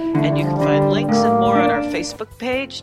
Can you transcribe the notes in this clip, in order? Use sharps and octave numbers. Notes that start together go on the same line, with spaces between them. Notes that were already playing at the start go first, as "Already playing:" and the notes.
Already playing: E4
D3 A3
G3
F3
G3
D3
A2 A#3
D4